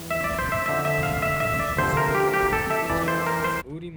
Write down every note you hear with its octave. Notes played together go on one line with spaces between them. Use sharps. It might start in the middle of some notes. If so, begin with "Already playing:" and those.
Already playing: E2 E3
E5
D5
C5
E5
F2 D3 F3 E5
E5
F5
E5
E5
D5
D2 C3 F3 C5
A#4
G4
G4
A4
E5
F2 E3 D5
C5
A#4
C5